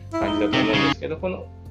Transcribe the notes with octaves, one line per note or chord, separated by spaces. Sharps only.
E4
D#4
D#4
C3 D#4
C#3